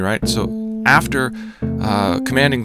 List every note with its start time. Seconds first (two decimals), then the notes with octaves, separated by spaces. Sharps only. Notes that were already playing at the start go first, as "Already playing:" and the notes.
0.22 C2 A#2 A3
0.92 C2 A#2
1.62 E2 C3 A3
1.85 A#3
2.08 C4
2.31 E2 C3 B3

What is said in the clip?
right? So after uh, commanding